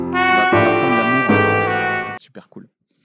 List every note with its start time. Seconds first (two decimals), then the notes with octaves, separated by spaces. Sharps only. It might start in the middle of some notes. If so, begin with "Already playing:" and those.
Already playing: F2 C3 F3
0.14 F#4
0.52 A2 F3 A3 D4 F4 G4
0.91 G4
1.28 A1 G#2 E3 A3 G4
1.67 F#4